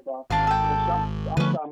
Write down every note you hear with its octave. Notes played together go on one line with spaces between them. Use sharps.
G#1 D4 F5
A4 G5
D3 F3 A3 C#4 B4